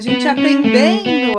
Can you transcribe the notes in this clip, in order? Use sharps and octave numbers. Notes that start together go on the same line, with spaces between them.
B3
C#4
A3
B3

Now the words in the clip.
gente atendendo